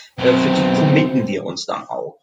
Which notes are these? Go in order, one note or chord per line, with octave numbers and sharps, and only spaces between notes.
F#2 B2 C4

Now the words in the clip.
äh, für die committen wir uns dann auch.